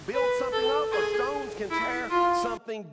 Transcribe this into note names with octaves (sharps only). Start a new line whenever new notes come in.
B4
A4
G#4
E4
F4